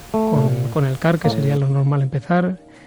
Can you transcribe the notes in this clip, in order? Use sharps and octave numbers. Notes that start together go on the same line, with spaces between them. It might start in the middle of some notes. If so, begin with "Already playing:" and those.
A3
A#2
A2 A#3